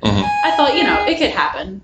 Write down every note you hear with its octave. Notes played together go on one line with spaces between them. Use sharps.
G#5
G#4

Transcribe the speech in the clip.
Mhm. I thought, you know, it could happen.